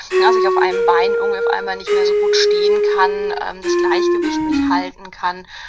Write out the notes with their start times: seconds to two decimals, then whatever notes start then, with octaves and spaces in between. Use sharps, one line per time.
0.11 F#4
0.71 A#4
1.87 G#4
3.64 F4
4.22 D#4
4.52 C#4